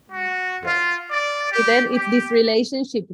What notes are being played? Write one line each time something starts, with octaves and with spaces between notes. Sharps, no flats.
F#4
F4
D5
G4
G4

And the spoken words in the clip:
Mm. Voilà. And then it's this relationship